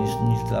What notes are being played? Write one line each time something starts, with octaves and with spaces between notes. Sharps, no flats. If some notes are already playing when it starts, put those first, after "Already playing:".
Already playing: A#1 A#2 G4 A#4 G5 A#5
A#1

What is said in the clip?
niż, niż dla